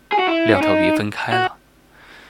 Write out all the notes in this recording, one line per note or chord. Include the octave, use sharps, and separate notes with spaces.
G#4
F#4
E4
C#4
D#4
F#4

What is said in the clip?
两条鱼分开了，